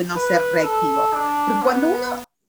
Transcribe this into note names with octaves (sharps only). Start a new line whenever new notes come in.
B4
A4
D4
B3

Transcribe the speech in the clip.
y no ser reactivo? Porque cuando uno